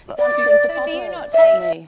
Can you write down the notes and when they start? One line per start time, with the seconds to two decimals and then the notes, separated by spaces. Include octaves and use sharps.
0.19 D5
1.34 E5